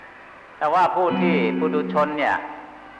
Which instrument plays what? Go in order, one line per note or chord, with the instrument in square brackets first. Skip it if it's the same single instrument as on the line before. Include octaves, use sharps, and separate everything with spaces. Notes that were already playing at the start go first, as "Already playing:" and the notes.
[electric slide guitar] F#3 C4 B4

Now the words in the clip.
แต่ว่าผู้ที่ปุถุชนเนี่ย